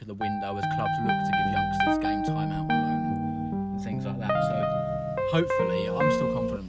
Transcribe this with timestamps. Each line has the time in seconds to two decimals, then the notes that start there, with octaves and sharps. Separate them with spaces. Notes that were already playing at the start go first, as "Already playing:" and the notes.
0.21 G2 G5
0.63 D#3 G5
0.86 G5
1.04 G3 G5
1.33 G5
1.45 G2
1.56 G5
1.80 G5
1.87 D#4
2.05 G5
2.28 D#3
2.69 A#3 G5
3.11 G2
3.52 G3
3.93 C3
4.29 D#5
4.35 D#3 F5
4.63 D#5
4.76 C2
5.17 G2 C5
5.50 C5
5.59 F3 A#4
6.00 A#3 C5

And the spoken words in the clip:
of the window as clubs look to give youngsters game time out on loan and, and things like that. So hopefully, I'm still confident